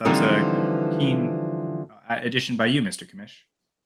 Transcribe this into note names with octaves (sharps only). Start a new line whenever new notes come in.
D3 E3 F3 G3 C4 D#4